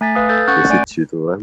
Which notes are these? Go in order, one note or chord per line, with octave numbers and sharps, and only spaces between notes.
A3 G#5 A6 B6
B4 F5 D#6
A4 G6 A6
C#4 F#5 C#6 F#6 G6 A6
A3 D5 G#5 D7